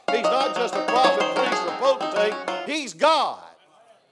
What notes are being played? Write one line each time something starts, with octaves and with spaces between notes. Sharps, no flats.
C#4 F5
F#3 D#5
C4 D#4
F#3
C4 D#4
D#3 C#5
D#5
F#3 C#4 C#5
D#3 C5
F#3 C#4 A#4
F#4
F3 G#4
C4 D#4
F3
C4 D#4
F#3 F#4
C#4
F#3 F4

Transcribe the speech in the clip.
He's not just a prophet, priest, or potentate, he's God.